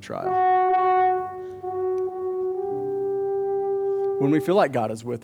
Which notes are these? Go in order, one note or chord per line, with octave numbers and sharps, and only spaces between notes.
F#4
F#4
F#4
F#4
G4